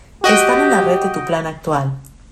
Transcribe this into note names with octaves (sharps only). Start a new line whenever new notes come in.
F#4 G4 D#5 G5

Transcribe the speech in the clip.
están en la red de tu plan actual.